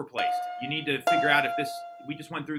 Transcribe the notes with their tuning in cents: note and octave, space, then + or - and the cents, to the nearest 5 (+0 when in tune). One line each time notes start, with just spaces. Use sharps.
F5 +45
F5 -20